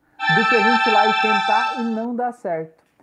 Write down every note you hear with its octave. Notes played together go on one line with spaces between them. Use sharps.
G5 A5 E6 A6